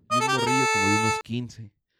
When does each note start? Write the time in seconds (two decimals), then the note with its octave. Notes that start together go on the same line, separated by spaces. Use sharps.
0.11 D#5
0.20 A4
0.28 G4
0.37 A#4
0.46 A4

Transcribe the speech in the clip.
Y un morrillo como de unos 15.